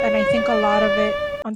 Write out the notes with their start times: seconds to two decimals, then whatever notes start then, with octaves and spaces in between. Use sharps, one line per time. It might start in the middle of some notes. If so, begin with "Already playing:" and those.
Already playing: C#5
0.37 D5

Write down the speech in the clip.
and I think a lot of it on